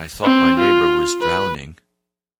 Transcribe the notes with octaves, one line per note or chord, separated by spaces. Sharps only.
C4
F4
B4